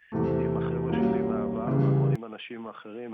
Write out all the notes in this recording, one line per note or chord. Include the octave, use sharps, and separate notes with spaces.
E2 C3 E3 A3
C2 B2 G3 A#3 C#4
C#3 E3 G3